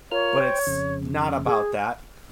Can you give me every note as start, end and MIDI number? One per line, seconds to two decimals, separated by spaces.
0.11 0.39 65
0.11 0.39 70
0.11 0.93 73
0.11 0.39 89
0.40 0.59 72
0.40 0.59 79
0.67 1.49 41
0.67 1.49 49
1.45 1.71 68